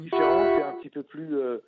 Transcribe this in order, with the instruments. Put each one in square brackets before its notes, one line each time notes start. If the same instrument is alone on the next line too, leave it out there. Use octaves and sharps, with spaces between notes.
[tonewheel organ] F4 G4 E5 F#5 B5 C#6